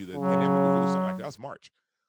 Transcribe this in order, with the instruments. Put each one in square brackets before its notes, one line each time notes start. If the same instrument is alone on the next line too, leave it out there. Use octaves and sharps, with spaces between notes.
[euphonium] C#3 [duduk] F#3